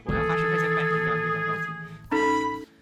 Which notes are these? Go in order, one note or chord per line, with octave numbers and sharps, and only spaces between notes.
D#3 E3 G#4 A4
C#4 D#4 A4 B5